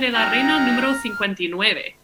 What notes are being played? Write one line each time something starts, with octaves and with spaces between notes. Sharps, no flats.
F#3 D#4 F#4 G5 A#5 F6